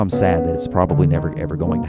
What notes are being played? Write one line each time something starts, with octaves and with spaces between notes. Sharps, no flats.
C#3 B3
D3
D#3
D3
B2 A#3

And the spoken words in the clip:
I'm sad that it's probably never ever going to